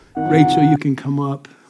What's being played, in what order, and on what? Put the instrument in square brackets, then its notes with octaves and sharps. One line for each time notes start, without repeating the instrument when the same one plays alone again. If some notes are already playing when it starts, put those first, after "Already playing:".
[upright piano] D#3 [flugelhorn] F#5
[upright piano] F3
C3 D#3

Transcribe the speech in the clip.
Rachel, you can come up,